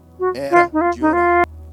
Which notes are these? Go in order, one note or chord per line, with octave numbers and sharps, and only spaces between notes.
F#4
F4
D#4
F4
D#4
F4